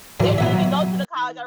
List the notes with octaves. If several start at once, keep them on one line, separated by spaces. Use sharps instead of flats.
G#2 E3 F#3 F4
A#2 E3 B3 E5 F#5 G#5
F#3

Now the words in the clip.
They didn't even go to the college mm-hmm.